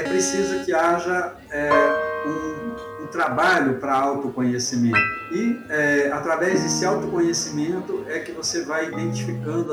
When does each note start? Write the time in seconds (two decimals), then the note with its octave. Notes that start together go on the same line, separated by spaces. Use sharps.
0.05 C#4
1.71 A#4 D#5 C6 C#6 G6
4.93 E6 G6 B6 D#7 E7
6.50 D#3 A#3
8.93 B2 G#3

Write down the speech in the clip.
é preciso que haja é, um, um, trabalho para autoconhecimento. E, é, através desse autoconhecimento, é que você vai identificando